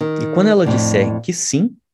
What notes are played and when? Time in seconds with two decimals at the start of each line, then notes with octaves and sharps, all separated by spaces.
0.01 D#3
0.65 F2 A2 D4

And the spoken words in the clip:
E quando ela disser que sim,